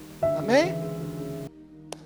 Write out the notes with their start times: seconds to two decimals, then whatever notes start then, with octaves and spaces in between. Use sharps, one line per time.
0.22 D2 E5
0.41 C#3
0.61 E3
0.81 G#3
1.00 D2
1.20 C#3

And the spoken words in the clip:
Amém?